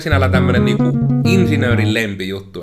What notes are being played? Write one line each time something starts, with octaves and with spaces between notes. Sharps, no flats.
F#2
C#3 F#3
C#3 G#3
C#3 B3
A#3
C#3
B3
G#2 A#3
G#2
G#2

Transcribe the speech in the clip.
sinällä tämmöinen niin insinöörin lempijuttu,